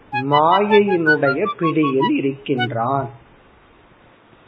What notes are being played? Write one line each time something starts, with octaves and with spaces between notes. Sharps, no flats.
G#5
B5
B5
A5
G#5
F#6
F6
D6
C#6
C#6
B5
F#5